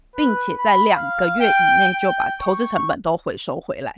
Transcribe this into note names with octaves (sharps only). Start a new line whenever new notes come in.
B4
B5
F5
G5
G5
C#6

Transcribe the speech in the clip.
并且在两个月以内就把投资成本都回收回来。